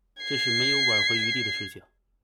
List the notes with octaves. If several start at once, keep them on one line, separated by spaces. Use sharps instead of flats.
G#6 C7